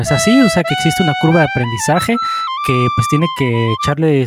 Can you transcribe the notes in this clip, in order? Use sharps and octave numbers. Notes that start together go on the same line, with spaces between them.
E5
E5
F#5
G5
F#5
G5
B5
A5
E6
E6
C6
D6
C6
B5
B5
C6
D6